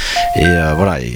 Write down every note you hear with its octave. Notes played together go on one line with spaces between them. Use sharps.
F5
G6